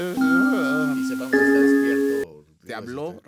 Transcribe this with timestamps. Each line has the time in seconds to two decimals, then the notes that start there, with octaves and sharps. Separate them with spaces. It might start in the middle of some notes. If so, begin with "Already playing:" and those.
0.17 C4 F6
1.33 C#4 G#4 G#6 A6